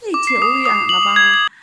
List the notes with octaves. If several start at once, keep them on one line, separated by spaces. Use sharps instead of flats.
D6
C7
D#6
D#6
F#7
F7
G#6
G#6